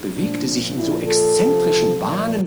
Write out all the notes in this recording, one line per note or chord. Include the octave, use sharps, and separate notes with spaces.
A#2 F3 D4
A#2 F3 E4
A4
C3 F3
A#2 F3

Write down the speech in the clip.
bewegte sich in so exzentrischen Bahnen